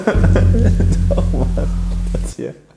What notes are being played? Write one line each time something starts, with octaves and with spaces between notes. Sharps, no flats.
F#1 F2